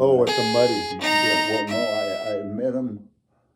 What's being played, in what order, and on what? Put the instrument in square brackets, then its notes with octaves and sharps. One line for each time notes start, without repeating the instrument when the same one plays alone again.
[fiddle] G#4
D#4 A#5
E5